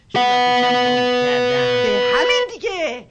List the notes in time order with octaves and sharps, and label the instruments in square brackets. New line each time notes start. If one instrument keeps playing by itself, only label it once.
[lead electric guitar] B4 F#5